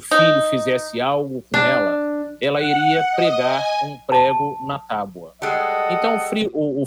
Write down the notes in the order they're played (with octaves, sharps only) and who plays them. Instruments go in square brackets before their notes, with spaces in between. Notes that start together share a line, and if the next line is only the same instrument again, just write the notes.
[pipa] D#4
[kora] D4
[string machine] F#5
D#5
G#5
[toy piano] A5
[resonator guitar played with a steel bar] G3 G#3 [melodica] A4 [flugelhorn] D#5 [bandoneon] F#5